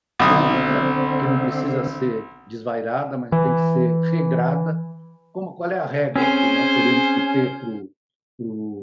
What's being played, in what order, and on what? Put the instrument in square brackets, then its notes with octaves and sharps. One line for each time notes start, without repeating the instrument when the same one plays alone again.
[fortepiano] B1 D#6 [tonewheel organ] D3 C4
[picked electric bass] E3
[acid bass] C4 [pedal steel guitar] C#4 [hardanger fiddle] G#4 C5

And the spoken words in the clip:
pública que não precisa ser desvairada, mas tem que ser regrada. Como, qual é a regra que nós teríamos que ter